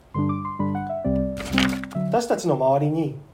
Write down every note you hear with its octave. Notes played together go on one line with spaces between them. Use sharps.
G2 D3 G3 D4 C6
D6
C6
G2 D3 G3 D4 B5
F#5
E5
C2 C3 G3 C4 D5
C2 C3 G3 C4
D3 F#3 E5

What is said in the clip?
私たちの周りに